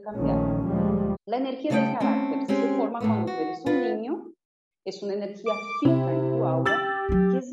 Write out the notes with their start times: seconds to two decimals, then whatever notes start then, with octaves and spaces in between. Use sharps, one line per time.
0.15 A#1 A#2 D#3 F3 A3 C#4
0.65 D2 F3 G3 G#3
1.70 C#3 G3 A3 D#4 F5 G5
2.00 A3 C4 C#4
2.48 G#3 C4 C#4 G4 G#4
3.00 A2 A3 B3
3.27 F#4
3.66 B3 F4 B4
5.46 D6
5.85 C3 E4
6.66 G4 E6 A6 F#7
7.09 F#3 C#4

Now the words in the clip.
cambiar. La energía del carácter se forma cuando tú eres un niño, es una energía fija en tu aura que es